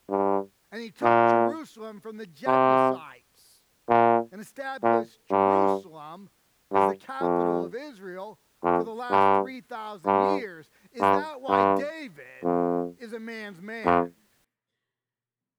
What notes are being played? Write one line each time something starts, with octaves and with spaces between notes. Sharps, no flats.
G2
A#2
C3
A#2
A#2
G2
G2
F2
F2
G2
G2
G2
G2
F2
F2